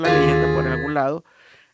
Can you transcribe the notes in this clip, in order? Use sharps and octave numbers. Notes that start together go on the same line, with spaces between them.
D#2 D3 F4 G#4 G#6 A6 B6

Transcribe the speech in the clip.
la leyenda por en algún lado,